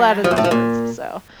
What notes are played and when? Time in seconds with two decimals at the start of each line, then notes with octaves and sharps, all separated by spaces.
0.24 F3
0.31 E2
0.38 A2
0.44 F3
0.51 A#2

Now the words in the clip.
louder than his words. So